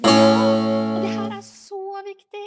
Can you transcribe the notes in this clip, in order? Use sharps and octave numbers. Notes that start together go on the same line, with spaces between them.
A2 C#4